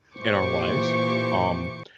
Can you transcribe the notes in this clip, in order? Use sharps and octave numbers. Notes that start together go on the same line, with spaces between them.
A#2 E3 G4 C5 C#6 D6